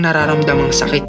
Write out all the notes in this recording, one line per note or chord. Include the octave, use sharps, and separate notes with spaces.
G#2 F3 A#3 C#4 F4 A#4
G#2 F3 A#3 C#4 F4
C#3 G3 A#3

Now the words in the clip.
nararamdamang sakit